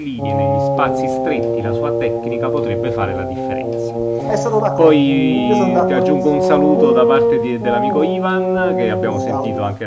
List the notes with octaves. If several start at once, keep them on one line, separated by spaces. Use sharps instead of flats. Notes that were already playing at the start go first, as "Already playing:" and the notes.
C#3
C3
A#2
A#2
A#2
C3
C3
A#2
A#2
C#3
C#3
D#3
G#3
F#3
F#3
A#3
G#3
F#3
C3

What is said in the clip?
linee negli spazi stretti la sua tecnica potrebbe fare la differenza. Poi ti aggiungo un saluto da parte di, dell'amico Ivan che abbiamo Ciao. sentito anche